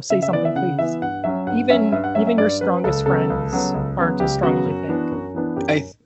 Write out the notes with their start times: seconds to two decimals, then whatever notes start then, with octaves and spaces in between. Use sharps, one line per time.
0.10 C#3 E5
0.22 E5
0.33 E3 B3 D5
0.45 E5
0.55 C#3 F#5
0.78 E3 B3 E5
1.02 G2 F#5
1.24 F#3 C#4 E5
1.47 G2 F#5
1.70 F#3 C#4 E5
1.92 G2 E5
2.04 F#5
2.15 F#3 C#4 E5
2.27 E5
2.38 G2 D5
2.61 F#3 C#4 B4
2.84 C#2 A4
3.06 C#3 F#3 B3 A4
3.30 C#2
3.52 C#3 F#3 B3
3.74 C#2
3.98 C#3 F#3 B3
4.20 C#2 G4
4.42 C#3 F#3 B3 F#4
4.65 F#2
4.88 E3 B3 D4
5.12 F#2
5.34 E3 B3 D4
5.57 F#2 G4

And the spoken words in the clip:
say something, please. Even even your strongest friends aren't as strong as you think. I